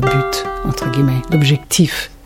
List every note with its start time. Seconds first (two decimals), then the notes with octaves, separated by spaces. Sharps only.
0.02 G4 F5
0.45 G4
0.82 E4
1.32 F#5